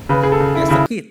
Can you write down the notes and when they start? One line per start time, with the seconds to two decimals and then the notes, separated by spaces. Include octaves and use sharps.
0.09 C#3 B4
0.23 G#4
0.32 A4
0.40 C#3
0.55 E4
0.68 C#3 E4